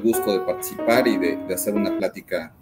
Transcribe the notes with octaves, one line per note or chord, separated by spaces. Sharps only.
F#4
D#4
C#4
D#4
E4